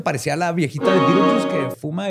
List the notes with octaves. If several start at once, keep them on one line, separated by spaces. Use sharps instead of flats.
D#3 F#3 C4 C#4 C#5 D#5